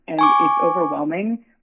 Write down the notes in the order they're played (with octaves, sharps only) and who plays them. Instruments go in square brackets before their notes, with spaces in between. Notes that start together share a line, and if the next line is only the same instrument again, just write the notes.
[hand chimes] G#5 C#6 D6